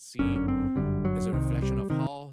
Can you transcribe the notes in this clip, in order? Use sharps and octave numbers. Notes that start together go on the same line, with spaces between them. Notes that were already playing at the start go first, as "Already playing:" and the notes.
G1 F#2 D3 C#4
C#4
C4
G1 F#2 D3 G3
F#3
C2 C3 D#3
G3
C3 D#3